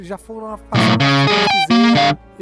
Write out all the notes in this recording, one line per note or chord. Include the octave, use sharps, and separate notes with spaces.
B1 A2
C#3
G3 G#4
G5 G#5
A#3
D3 F5